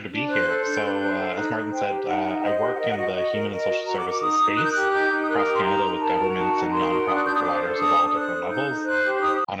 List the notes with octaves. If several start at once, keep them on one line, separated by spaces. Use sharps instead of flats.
D4
C5 F#6
A4
D4 G6
D4
C5 F#6
A4
D#4 F#6
D#4
C5 G5
G4
D#4 F#5
D#4
C5 D#5
G4
F#5
A#4 D#5
F#5
F#4 D#5
F#4 D#5
A#4
A#4 D#5
F#4
F#4 A#5
D6
A#4
D6
D#4 D#6
D#4
A#4 F#6
G6
G4 F#6
D#4 G6
D#4
D#6
A#4 F#6
D#6
G4 D6
C6
D#4 A#5
D#4
A#4 A5
F#4
D#4 A5
D#4
A#4 C6
F#4
D4 D#6
F#6
D4 G6
D#6
C5 D6
A4
D4 D#6
D4
C5 F#6
A4
D#4 G6
D#4
C5 F#6
G4
D#4 D#6